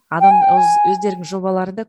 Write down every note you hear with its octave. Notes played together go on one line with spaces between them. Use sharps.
G5
G#5
G5
G#5